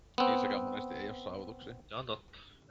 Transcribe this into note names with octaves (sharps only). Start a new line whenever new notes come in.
B3 C4